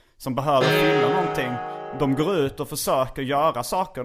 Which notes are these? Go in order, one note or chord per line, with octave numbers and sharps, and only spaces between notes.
D#3 F#3 G#3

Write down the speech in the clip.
som behöver fylla någonting. De går ut och försöker göra saker.